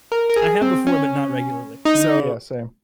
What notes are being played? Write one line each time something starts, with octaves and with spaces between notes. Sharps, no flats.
A#4
A#4
G#4
C4
C#4
D#4